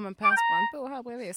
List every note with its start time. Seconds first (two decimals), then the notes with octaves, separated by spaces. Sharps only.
0.24 D6
0.31 G5
0.37 A#5